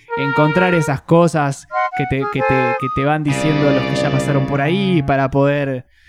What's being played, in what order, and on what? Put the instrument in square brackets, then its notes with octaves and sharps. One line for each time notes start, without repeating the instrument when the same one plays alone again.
[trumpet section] A#4
[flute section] D#5 F#5 C6 F6
F#5
G#4 F6
A4 C5 G#5
D#6
[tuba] C2 [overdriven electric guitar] C#3 [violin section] D5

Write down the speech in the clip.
encontrar esas cosas que te, que te, que te van diciendo los que ya pasaron por ahí para poder